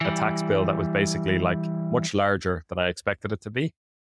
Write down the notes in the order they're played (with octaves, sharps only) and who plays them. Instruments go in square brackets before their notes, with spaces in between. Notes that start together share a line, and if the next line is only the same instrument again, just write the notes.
[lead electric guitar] E3 G3